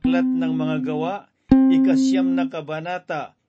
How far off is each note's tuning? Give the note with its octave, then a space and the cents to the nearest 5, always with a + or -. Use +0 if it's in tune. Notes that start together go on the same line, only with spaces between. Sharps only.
C4 -30
C4 +20